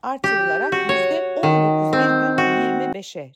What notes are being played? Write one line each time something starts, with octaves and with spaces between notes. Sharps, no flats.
G4
F#4
C#5
D#3
C4
F#4